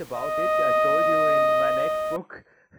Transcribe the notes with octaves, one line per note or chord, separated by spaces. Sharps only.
D#5